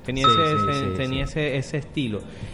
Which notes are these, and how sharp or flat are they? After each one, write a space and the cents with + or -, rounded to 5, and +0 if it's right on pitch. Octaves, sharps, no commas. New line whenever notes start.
E6 -35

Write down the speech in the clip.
Tenía, Sí, ese, sí, ese- sí, tenía. Ese, ese estilo.